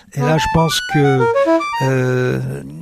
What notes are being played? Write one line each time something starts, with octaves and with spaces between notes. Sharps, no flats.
B3
A5
D6
F#6
G5
F#5
A#4
C#5
E4
D6
A#5